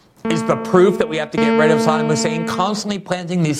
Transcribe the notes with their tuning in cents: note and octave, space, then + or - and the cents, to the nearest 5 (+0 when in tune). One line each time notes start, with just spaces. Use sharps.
A3 +35
A3 +45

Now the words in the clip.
is the proof that we have to get rid of Saddam Hussein, constantly planting these